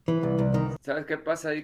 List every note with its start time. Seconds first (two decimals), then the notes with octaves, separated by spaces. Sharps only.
0.08 E3
0.23 C2
0.39 C2
0.54 D#3